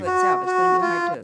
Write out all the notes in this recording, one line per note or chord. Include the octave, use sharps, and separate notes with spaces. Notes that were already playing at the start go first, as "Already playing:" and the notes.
F#4
F#4
F4